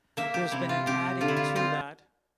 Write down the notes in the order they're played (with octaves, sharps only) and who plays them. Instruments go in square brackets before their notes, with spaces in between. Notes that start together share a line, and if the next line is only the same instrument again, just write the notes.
[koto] A#3 E5
G4
C3 E4
F4
C4 G4
D3 F4
E4
F4
C4 F4